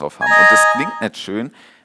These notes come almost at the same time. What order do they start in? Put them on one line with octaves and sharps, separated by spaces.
G#5 A#5 D#5